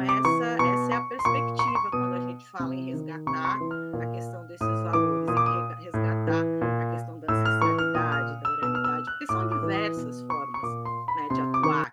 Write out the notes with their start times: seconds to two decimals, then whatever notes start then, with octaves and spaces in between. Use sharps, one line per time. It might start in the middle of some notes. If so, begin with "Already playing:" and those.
Already playing: C3
0.09 D6
0.25 E3 C#6
0.59 B2 C#6
0.92 C#6
1.19 C6
1.25 A#2 C#6
1.59 C#6
1.68 C6
1.75 C#6
1.92 B2 D#6
2.59 C3
2.93 D#3
3.27 C3 C#6
3.45 C#6
3.49 C6
3.61 E3
3.71 F6
3.93 A#2
4.61 A2 D#6
4.93 E3 D6
5.28 A#2 D#6
5.37 D6
5.46 D#6
5.94 A2
6.27 E3
6.61 A#2
7.28 A2 E6
7.45 F6
7.62 E3 C#6
7.79 F6
7.95 A#2 D#6
8.12 F6
8.45 E6
8.62 B2 E6
8.75 F6
8.84 E6
9.07 F#6
9.29 A2 D6
9.52 D6
9.63 E3
9.74 D#6
9.97 B2
10.30 C#6
10.54 C#6
10.63 A#2 D6
10.85 C6
11.08 B5
11.30 C3 C6
11.54 D6
11.63 D#3 C#6